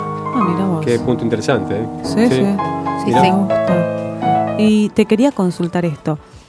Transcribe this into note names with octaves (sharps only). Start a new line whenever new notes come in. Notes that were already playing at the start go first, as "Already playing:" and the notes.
Already playing: G#2 D#3 C#6
C6
C#6
G#2 D#3 C6 D#6
E2 D#3
E2 D#3
F#2 C#3 E3
F#2 C#3 E3 G#5 C6
G#5 C6
A2 E3 F#5 A5
C#5 E5
A2 E3 C5 D#5
A2 E3 F#5
E5
D#5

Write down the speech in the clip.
Ah, mira vos. Qué punto interesante, ¿eh? Sí, sí. Sí, Mira. sí. Me gusta. Y te quería consultar esto.